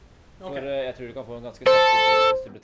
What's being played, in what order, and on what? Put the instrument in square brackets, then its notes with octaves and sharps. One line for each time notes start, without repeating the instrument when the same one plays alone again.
[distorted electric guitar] A4 [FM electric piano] C5